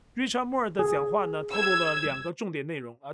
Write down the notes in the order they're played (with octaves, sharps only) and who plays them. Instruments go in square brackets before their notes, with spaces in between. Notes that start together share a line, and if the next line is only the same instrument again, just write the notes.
[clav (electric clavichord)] G#4
[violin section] E6 G#6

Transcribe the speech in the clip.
Richard Moore 的讲话呢，透露了两个重点内容啊。